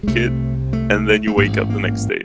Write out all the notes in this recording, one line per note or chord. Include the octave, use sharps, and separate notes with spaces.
G#3
C2 C3 A3
A3
A3
A1 G#2 A#3
A3
A#3
A#3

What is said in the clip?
kid, and then you wake up the next day